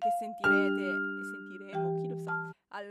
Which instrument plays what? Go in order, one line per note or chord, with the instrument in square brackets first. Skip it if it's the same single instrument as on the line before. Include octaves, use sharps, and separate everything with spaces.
[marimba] F5
[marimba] G3 D4 G4 [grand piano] F6
[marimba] E3 G4 G5
A5 F6